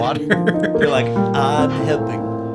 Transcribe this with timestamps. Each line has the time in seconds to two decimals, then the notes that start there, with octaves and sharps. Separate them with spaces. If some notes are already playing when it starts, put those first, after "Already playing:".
Already playing: D#3 A#3
0.12 D3
0.33 F3
0.54 D#4
0.75 A#3
0.95 A#2
1.16 G3
1.37 A#2
1.58 C4
1.78 A2
1.99 A3
2.20 A2